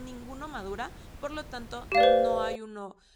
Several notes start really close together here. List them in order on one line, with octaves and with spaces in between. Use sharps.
G4 F5 D5 B4 C5